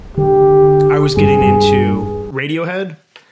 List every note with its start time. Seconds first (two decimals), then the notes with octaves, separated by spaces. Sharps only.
0.17 D3 G4
1.16 G2 G#4
1.41 G2